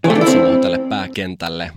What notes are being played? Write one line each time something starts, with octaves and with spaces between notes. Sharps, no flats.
E3
A3
D4
E4
C4